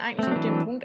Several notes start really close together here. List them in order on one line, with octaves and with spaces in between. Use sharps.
A3 C4 F#3 D4 E3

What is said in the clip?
eigentlich mit dem Punkt?